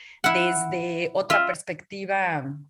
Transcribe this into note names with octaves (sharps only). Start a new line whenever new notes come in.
E4 F#5
F4 E5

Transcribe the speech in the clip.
desde otra perspectiva